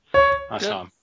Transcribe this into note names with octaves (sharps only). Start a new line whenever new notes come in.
C#5